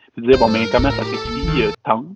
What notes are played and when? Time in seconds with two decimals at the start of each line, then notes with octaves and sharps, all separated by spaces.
0.33 G2 C5
0.48 A4
0.56 A#4
0.72 A#4
0.78 A2 A4
0.90 A#4
1.02 G4
1.14 A4
1.25 A#2
1.43 F3
1.48 D#3
1.60 F3